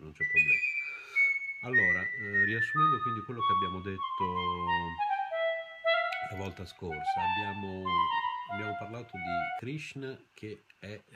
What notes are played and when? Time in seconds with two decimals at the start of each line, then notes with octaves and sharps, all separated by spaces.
0.20 B6
0.36 D#7
0.47 D#7
0.52 D7
1.15 C#7
1.73 A#6
1.79 B6
2.33 A#6
2.43 A6
2.59 A6
2.75 D#6
3.39 C#6
3.98 C#6
4.03 C6
4.19 B5
4.35 C6
4.66 A#5
4.98 G#5
5.09 G5
5.30 E5
5.84 E5
5.94 F5
6.10 F#5
6.89 F#5
7.05 G5
7.17 A#5
7.21 A5
7.85 C6
7.97 B5
8.09 A#5
8.21 B5
8.49 F5
9.13 F#5
9.26 F5
9.40 F#5